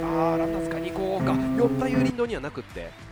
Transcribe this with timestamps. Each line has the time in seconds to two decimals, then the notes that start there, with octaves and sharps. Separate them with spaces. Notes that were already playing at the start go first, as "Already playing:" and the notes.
Already playing: E3
1.20 C3
1.56 C#3
1.94 C3